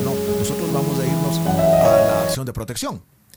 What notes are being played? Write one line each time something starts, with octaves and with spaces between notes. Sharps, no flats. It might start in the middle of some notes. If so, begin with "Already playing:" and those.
Already playing: F#2 G#3
G#3
E3
E3
F#2 F#5
E5
D#5
E3 C#5